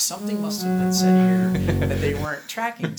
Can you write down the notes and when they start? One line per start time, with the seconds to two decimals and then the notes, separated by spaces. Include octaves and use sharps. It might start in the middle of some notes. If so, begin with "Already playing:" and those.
0.19 G#3
0.60 F#3
0.98 F#3
1.53 F#1